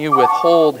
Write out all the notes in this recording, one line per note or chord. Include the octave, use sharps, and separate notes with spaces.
D6
F#5
A5
C#6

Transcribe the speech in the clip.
you withhold